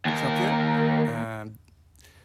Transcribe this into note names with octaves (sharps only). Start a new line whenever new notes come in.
D#2 A#4